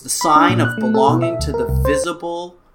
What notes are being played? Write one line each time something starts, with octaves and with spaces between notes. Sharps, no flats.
B5
D4
A#2
F#6
A3
A4
B2
E5
D2
A#4
C2
C5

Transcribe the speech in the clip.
the sign of belonging to the visible